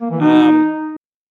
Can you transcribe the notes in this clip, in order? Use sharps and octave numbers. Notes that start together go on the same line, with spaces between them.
A#3
E3
D#4